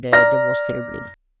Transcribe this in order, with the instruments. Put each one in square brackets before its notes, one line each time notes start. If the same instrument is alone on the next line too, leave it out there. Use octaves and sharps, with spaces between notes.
[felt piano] D5 A#5 F6 A#6